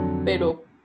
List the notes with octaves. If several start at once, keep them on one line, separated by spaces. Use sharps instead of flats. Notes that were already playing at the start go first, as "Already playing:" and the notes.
Already playing: F2 D3 F#3